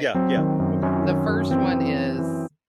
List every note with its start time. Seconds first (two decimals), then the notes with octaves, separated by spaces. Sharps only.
0.14 F#3 C4
0.37 D#3
0.60 F#2
0.83 F#2 C#4
1.05 D#3
1.28 F#2
1.50 E3 C4
1.73 E3
1.96 E3
2.19 E3